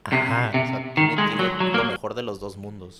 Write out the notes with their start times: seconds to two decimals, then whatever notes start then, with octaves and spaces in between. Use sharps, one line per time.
0.13 C3
0.54 C3
0.97 D#3
1.18 G#3
1.39 F#3
1.60 F#3
1.74 A#3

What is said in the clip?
Ajá. O sea, tiene, tiene lo mejor de los dos mundos.